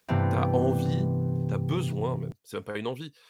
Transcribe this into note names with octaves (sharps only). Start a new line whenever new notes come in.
G2 C3 E3 A3 B3 C4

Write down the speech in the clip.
tu as envie, tu as besoin même, c'est même pas une envie,